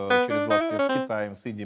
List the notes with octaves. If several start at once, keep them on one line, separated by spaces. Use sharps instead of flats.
B3
D4
D#4
E4
D#4
C#4
C4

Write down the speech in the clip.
через 20 лет с Китаем, с Индией.